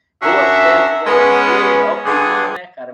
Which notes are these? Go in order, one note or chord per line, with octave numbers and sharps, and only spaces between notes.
C#4 D4 F#4 A#4 E5
G#3 B3 C#4
G2 D3 G#3 B3 G#4